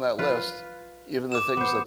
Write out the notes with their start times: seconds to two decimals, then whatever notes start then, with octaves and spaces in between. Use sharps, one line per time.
0.19 F4 B4
1.32 D6 E7
1.57 B3 C5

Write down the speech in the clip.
that list, even the things that